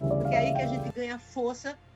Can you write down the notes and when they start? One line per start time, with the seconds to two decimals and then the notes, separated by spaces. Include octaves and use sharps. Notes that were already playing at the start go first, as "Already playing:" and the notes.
Already playing: D2 C#3 E3 G3 E5
0.11 D5
0.25 F5
0.33 E5
0.55 G5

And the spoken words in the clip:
porque é aí que a gente ganha força